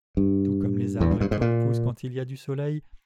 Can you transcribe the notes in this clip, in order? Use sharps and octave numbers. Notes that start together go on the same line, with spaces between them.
G2
E2
G2
G2
G#2
A#2